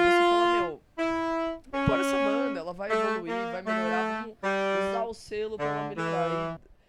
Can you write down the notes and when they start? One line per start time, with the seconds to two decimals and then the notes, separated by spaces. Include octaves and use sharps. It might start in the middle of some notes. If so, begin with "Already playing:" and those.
Already playing: F4
0.98 E4
1.74 C#4
2.90 A3
3.28 A#3
3.67 A3
4.44 G3
5.60 D3
5.97 E3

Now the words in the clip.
Você fala, meu, vamos pôr essa banda, ela vai evoluir, vai melhorar, vamos usar o selo pra ela melhorar. E